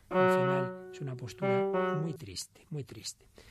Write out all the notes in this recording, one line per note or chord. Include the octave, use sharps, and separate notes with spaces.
F#3
G3
F#3